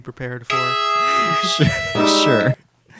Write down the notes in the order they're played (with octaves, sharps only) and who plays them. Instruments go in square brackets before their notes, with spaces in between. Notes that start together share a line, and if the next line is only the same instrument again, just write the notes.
[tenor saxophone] G#4 [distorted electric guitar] E5
[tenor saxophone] G3 [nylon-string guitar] G#3 D#4